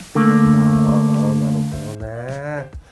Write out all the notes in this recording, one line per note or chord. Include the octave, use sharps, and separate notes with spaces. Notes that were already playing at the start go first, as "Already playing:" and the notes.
D3 A3 A#3